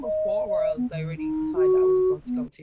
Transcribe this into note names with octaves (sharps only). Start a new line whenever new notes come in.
D#5
D#5
B3
D#3
D#4
F#4
B3